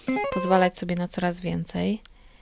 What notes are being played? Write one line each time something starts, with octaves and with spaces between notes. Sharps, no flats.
C4
G#4
C#5
C5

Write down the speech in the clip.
pozwalać sobie na coraz więcej,